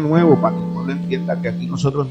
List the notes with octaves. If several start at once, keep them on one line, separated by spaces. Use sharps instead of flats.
F3 G#3 A3 B3 D4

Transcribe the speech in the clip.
nuevo para que el pueblo entienda que aquí nosotros